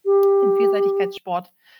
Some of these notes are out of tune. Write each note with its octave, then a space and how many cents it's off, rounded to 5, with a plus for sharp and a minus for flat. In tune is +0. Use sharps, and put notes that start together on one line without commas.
G4 +15